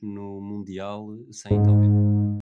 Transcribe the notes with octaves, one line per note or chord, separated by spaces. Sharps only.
G#2